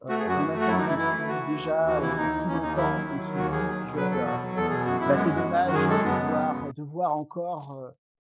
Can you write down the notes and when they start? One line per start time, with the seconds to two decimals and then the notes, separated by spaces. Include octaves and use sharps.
0.09 A3 F#4
0.20 G#4
0.24 F#2
0.29 F#4
0.38 E3
0.53 A3
0.60 F#4
0.68 F#2 E4
0.78 D#4
0.83 E3 E4
0.98 E3 E4
1.13 A3
1.28 E3 F#4
1.43 E3
1.58 D#2
1.73 D#2
1.87 E3 F#4
2.02 D#2 E4
2.17 D#2 D#4
2.33 D#2
2.47 D#2 C#4
2.62 D#2 D#4
2.77 D#3 E4
2.93 F#3
3.06 F#3
3.21 D#3
3.36 D#2 F#4
3.51 D#3 G#4
3.66 F#3
3.82 B2
3.97 F#3 B4
4.11 E2 A4
4.25 B2 F#4
4.42 F#3
4.56 E2 A4
4.70 B2 G#4
4.85 F#2 F#4
5.00 F#2 E4
5.15 G#3 B3
5.25 C#4
5.30 F#2
5.36 F#4
5.46 F#2
5.60 D#3
5.67 F#4
5.74 F#2 G#4
5.90 G#3 A4
6.05 F#2 B3
6.20 F#2
6.34 C#3
6.50 C#3